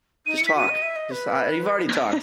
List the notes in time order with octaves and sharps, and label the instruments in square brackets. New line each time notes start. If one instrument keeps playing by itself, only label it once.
[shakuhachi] D#4 [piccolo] D#7
[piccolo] C#7
[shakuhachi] E4
[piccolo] B6
[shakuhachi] F#4 [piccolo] D#7
[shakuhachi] D#5
E5
D#5
B4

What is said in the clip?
just talk. Just, uh, you've already talked.